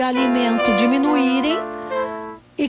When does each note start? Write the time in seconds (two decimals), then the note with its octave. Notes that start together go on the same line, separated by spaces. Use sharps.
0.14 A3 C4 F4 B4
0.58 B3 F4 D5
1.02 B3 F4
1.46 A3 D4 F4 E5
1.90 A3 E4 C5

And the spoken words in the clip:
alimento diminuírem e